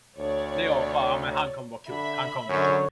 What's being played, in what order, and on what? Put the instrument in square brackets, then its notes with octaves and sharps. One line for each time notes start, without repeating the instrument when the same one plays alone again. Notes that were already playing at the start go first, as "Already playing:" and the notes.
[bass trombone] D2 [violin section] C#5 D5
[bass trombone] D3 [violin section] E5 B5
[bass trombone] F#2 [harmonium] D3 C#5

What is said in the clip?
när jag bara, ja, men han kommer vara kung. Han kommer bli kung.